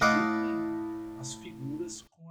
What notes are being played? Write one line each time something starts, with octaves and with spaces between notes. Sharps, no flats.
A2 D#5 F5 F#5 D6